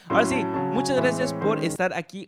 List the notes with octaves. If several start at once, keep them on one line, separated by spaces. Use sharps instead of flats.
A2 F#3 C#4 C6
A5
C#3 F#3 C#4 A5
G#5
A2 E3 G#3 C4 E5
C#5
D#3 G#3 C#4 C5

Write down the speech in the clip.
Ahora sí, muchas gracias por estar aquí.